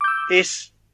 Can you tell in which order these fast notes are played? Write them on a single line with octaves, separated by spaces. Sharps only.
D6 G6 E6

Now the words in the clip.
es